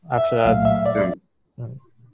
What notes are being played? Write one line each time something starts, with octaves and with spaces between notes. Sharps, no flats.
E5
C2 A#2 F#3 A3 F5
E5
D5